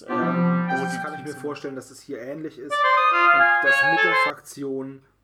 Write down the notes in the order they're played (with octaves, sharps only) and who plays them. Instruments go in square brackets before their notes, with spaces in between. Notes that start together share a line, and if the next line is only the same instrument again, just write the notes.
[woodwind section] B3 D4 E4 F4 G4
F3 G3
G5
[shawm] D5
C5
D#6
F4
F5
G#5
C#5
G#5
A4
C5